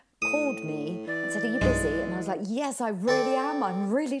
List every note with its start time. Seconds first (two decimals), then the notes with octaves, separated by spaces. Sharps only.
0.22 A2 D#6
1.07 E3 D5
1.61 B1 G2 G#3
3.08 C4 A4 D5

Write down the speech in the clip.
called me and said, Are you busy? And I was like, Yes, I really am. I'm really